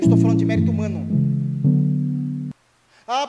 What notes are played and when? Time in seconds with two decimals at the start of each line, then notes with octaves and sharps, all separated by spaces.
0.02 A#2 F3 G#3 C#4 E4
0.56 G2 E3 A3
1.10 C#3 E3 G#3
1.64 D3 F#3 B3